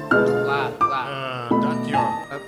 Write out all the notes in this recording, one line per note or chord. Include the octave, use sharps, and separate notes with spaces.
B2 G#3 B3 F6
D6
B2 A3 B5
G#5
A5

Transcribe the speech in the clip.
Claro, claro. Ah, tá aqui, ó.